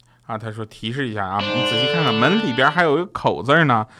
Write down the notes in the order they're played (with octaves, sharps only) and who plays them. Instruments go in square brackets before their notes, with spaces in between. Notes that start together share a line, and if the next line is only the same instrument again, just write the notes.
[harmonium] G#2 C5 [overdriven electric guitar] D4
[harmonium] D3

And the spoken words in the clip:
啊，他说提示一下啊，你仔细看看门里边还有一个口字呢。